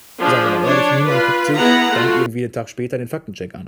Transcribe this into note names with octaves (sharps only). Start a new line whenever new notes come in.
F3 D4 G#4
D4 C#5
F4 B4
B3 E4 G#4 F#5 A#5
A3 F4 F#4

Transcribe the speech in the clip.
seien wir mal ehrlich, niemand guckt sich dann irgendwie den Tag später den Faktencheck an.